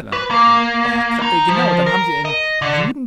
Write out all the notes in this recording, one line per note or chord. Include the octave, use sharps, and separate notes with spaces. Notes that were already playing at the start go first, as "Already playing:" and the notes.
B4
A#3
D#4
F3
A#4
D#5
D3